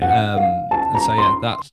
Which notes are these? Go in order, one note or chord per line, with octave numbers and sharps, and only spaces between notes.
F#5
F5
A5
A#5
C6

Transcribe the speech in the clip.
Yeah. Um, and so yeah, that.